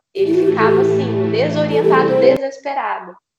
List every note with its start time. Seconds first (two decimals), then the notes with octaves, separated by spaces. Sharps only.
0.16 A2 E3 A3 G4
0.27 E4
0.35 F#4
0.42 G4
0.58 A4
0.67 G4
1.70 C3 G3 C4 E4 A4
1.83 G4
1.95 A4
2.09 C5